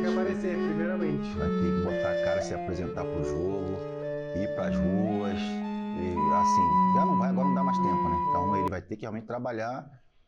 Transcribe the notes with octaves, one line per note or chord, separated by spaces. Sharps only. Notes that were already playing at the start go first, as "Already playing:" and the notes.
Already playing: A3 F#4
G#3
F4
F#4
G#4
F#4
G#4
F#3 A4
F3 D5
F3 F#5
F5
C#5
A4
D3 G#4
F#4
D3 G#4
D5
F#3
G#3 F#5
A5
G#3 B5
F#3
B5
B5
F3
D3